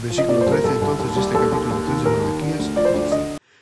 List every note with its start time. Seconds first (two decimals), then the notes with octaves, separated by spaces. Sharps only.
0.10 F3
0.18 D#5
0.28 A#2 D5
0.41 C2 C5
0.52 A#4
0.64 C2 A4
0.81 C2
0.99 D#2
1.16 G3
1.34 D#2 A4
1.52 D#2
1.71 D#2
1.87 D#3
2.05 D#2 A#4
2.24 D#3
2.41 D3
2.59 D2
2.76 F3 D5
2.85 C5
2.94 D2 D5
3.12 D3 D#5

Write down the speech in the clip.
versículo trece entonces de este capítulo tres de Malaquías dice